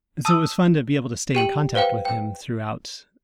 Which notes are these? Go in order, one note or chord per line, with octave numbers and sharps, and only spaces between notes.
A5 D#6 E6
G4 G5 F#7
B4 C5 F5 G5
G5